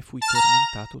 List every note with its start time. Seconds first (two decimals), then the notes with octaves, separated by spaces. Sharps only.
0.21 A5
0.28 F6
0.35 A#5